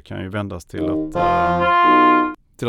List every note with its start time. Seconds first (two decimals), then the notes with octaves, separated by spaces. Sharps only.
0.76 D#2
1.15 F3 F4
1.60 F4
1.83 B1